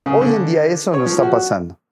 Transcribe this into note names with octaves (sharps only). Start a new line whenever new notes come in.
C#3
D3
C#5
F3
F#4